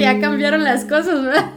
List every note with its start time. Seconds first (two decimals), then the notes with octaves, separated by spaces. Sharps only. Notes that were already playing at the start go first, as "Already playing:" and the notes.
Already playing: G#3